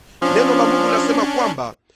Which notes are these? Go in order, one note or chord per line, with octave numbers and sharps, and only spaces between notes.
F3 C#4 D4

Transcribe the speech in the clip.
neno la mungu lasema kwamba